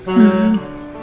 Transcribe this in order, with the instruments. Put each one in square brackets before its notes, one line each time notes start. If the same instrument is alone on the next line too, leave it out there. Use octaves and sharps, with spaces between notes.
[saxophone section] F#3